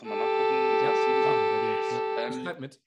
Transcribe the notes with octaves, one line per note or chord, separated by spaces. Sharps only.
G4 A4